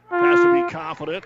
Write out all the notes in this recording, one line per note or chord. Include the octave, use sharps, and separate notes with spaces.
F4